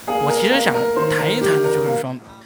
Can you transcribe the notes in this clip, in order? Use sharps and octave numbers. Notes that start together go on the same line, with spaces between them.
A#3 G#4
A#4
A#3 A#4
A#4
D#3 C5
A#4
D#3 G4
A#4
A#3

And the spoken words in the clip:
我其实想谈一谈的就是说，